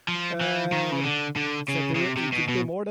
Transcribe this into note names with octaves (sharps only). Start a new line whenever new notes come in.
F3
E3
D#3
C#3
D3
D3
C#3
C#3
C3
C3
B2
B2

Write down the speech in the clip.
Eh, setter jo enkelte mål.